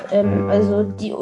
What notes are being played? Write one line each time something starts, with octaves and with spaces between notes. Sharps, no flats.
G2